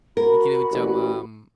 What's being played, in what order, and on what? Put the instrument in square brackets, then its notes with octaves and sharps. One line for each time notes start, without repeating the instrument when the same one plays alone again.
[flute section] F#4 B5 [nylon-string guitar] A#4
[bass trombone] A1